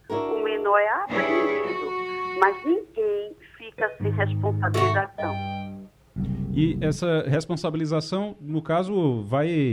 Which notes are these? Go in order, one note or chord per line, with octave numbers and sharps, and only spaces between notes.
D4 E4 F#4 A#4
D4 E4 G4 G#4 B4 C#5
F#4
B4 D#5
G#2 D#3
A3 F#4
G2 D#5 G5
F#1 C2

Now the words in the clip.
o menor é apreendido, mas ninguém fica sem responsabilização. E essa responsabilização, no caso, vai.